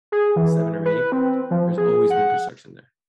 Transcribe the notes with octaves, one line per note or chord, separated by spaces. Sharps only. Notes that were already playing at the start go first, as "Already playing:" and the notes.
G#4
E3
B4
C4
F3
G#4
F#5